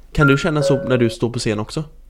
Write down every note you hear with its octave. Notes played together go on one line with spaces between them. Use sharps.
F6
C#5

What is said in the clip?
Kan du känna så när du står på scen också?